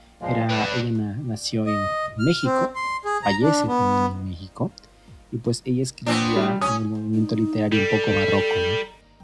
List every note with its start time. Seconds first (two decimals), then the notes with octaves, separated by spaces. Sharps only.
0.22 A#2 F3 G#3 F5
0.49 G3 D4 B4 F#6
1.67 D#5
2.19 F6
2.45 C4
2.76 C6
3.05 G#4
3.23 A#5
3.42 D4
3.67 B3
6.06 B3 C4 D4
6.36 G3
6.61 C#4 D#6
7.14 D#4
7.72 G3 A4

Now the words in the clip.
Era, ella nació en México, fallece también en México, y pues ella escribía en el movimiento literario un poco barroco, ¿no?